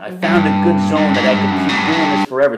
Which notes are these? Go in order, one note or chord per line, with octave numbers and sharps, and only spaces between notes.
G2
G2
G#2
G2
F#2
G#2
G2
F#2
G2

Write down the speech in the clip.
I found a good zone that I could keep doing this forever.